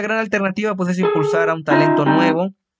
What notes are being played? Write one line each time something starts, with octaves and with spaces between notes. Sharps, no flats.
G#4 A4
C#4 D#4 F4 D#5 E5
G3 C4 D#4